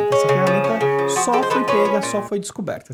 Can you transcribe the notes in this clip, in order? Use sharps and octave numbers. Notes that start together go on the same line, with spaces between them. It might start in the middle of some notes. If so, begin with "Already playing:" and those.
Already playing: G#3
C#4
C#3
F3
C#4
C#3
F3
F3 F#4 G#4
G#3 G4 A4
C5
F3 A4 B4
C#4 B4 C#5
C#4
A#2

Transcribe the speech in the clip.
Essa ferramenta só foi pega, só foi descoberta.